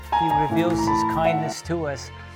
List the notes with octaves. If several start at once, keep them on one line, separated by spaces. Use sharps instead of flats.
G#5 A#5
G#5 A#5
A2 E3
A#5
A5 B5
E5 F#5